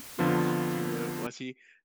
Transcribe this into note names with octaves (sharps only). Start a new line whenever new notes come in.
F2 D3 F3 B3 F4